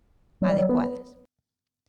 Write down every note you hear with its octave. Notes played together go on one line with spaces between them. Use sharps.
F#3
G3
F#3
B3